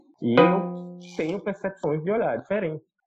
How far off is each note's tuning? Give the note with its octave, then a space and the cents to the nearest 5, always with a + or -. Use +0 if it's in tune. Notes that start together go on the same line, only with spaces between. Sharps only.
F3 +25 C4 +5 B4 +0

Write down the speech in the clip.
E eu tenho percepções de olhar diferentes.